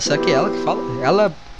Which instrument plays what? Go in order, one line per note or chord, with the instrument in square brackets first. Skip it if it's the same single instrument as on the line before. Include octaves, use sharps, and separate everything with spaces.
[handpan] F#3 B3 E4 G4 C5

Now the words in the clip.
Será que é ela que fala? Ela.